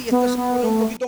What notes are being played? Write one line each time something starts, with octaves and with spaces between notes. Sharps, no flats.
B3
B3
A3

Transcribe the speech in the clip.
y esto se pone un poquito